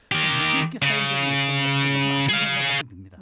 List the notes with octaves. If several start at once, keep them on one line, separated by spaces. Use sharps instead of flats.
D#3 G4
C#3
G#4 F5